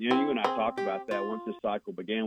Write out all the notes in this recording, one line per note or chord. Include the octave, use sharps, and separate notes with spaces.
C4 E4
C4 G#4
G4
F4